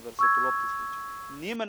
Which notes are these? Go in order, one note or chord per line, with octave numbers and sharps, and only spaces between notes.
C#6 E6 G#6